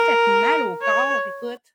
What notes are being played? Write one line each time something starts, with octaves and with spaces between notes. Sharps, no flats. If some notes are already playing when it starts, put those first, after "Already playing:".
Already playing: A#4
C#5